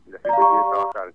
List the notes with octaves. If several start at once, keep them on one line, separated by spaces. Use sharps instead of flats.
G4 D5 F5 A#5 C#6